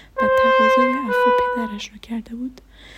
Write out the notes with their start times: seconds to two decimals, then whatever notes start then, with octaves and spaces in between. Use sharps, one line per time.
0.18 C5
1.08 B4